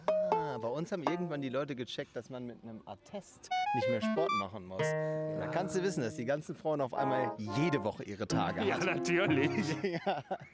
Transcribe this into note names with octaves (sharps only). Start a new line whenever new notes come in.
D#5
A4
F3
F#5
G#5
C5
A3
G4
D6
D#3
A2 G#3 D#4 E4
C#2 D4 F4
E3 C4
F4
G#2 C#3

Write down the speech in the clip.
Ah, bei uns haben irgendwann die Leute gecheckt, dass man mit einem Attest nicht mehr Sport machen muss. Da kannst du wissen, dass die ganzen Frauen auf einmal jede Woche ihre Tage Ja, hatten. natürlich. Ja.